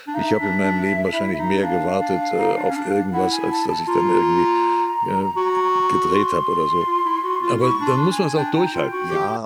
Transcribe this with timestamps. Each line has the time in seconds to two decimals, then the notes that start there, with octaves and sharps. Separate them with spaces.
0.07 D4
0.14 D#4 E5 F5
0.39 D4
0.63 D4
1.13 E4
1.39 D#4
1.63 D4 F5
2.00 D4
2.38 D#4
2.57 D4
2.70 C#4
2.76 D4
2.94 D4
3.13 E4 F#5
3.32 G#5
3.51 A5
3.69 A5
3.87 F4 A#5
5.37 F#4
6.12 C6
6.87 F4
7.05 E4
7.23 F#4
7.42 F4
7.61 E4 C#6
7.81 D4
7.86 C6
7.98 D4
8.11 G#5
8.36 D4 G5
8.45 G#5
8.54 D#4 G5
8.73 F4
8.92 F#4
9.10 G4